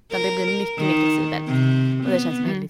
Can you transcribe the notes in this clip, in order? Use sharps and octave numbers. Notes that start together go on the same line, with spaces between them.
A#4
D#3
C3
B3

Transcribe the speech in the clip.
Utan det blir mycket mer flexibelt. Och det känns väldigt mm.